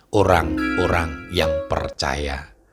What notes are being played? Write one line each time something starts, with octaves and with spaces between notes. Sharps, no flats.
C2 A4
C4 D#4 F4
E6 F6 G#6 B6 D7
C#5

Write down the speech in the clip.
orang-orang yang percaya.